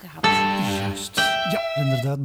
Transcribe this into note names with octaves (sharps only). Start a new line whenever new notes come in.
G2 A4
E5 G5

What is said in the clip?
gehad. Juist. Ja, inderdaad.